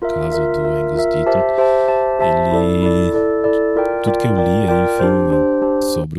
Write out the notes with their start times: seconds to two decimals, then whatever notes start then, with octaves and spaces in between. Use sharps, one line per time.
0.02 F4 A#4 E5
0.32 F4 A#4 E5
0.64 F4 A#4 E5
0.95 F4 A#4 E5
1.26 G4 C5 E5 A5
1.58 G4 C5 E5 A5
1.88 G4 C5 E5 A5
2.19 G4 C5 E5 A5
2.51 E4 A4 D5
2.82 E4 A4 D5
3.13 E4 A4 D5
3.44 E4 A4 D5
3.76 F4 A#4 D5 G5
4.06 F4 A#4 D5 G5
4.37 F4 A#4 D5 G5
4.68 F4 A#4 D5 G5
4.99 D4 G4 C5
5.31 D4 G4 C5
5.62 D4 G4 C5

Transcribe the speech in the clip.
caso do Angus Deaton. Ele tudo que eu li enfim, sobre